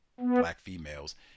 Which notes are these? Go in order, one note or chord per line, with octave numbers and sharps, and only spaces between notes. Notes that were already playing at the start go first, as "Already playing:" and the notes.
B3